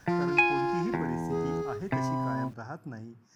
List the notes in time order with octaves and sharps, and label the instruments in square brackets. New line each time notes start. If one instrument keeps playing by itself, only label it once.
[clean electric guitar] F3 [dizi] F4
[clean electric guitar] G#5
E2
[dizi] G#4
[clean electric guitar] C3 [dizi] B5